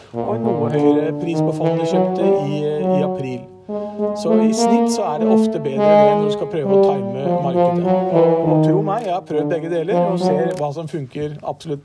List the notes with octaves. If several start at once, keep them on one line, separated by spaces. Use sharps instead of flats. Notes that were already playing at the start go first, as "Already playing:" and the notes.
A#2
A#2
D3
D#3
E3
F#3
G3
F#3
G#3
G#3
A3
A#3
A3
G#3
G3
F3
F3
F#3
E3
D#3
D3
F3
F#3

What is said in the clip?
og en noe høyere pris på fondet kjøpte i, i april. Så i snitt så er det ofte bedre det når du skal prøve å time markedet. Og, og, tro meg, jeg har prøvd begge deler og ser hva som funker absolutt